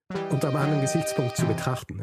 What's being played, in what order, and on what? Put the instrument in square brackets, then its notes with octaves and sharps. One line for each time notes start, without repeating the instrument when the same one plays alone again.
[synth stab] F#3
[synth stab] E3 G3 [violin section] G4 D#5 G5
[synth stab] D#3 F#3
C3 E3